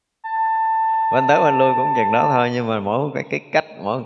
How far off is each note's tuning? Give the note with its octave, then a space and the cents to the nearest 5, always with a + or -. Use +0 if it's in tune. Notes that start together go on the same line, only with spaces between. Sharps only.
A5 +20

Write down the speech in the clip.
Bên tới bên lui cũng chừng đó thôi nhưng mà mỗi cái, cái cách mỗi